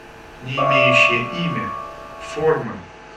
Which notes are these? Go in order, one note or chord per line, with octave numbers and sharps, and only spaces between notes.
C#5 D5 E5 F5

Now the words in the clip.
не имеющее имя, формы,